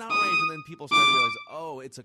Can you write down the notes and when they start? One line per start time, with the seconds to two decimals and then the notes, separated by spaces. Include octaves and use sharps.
0.11 D#6
0.92 D6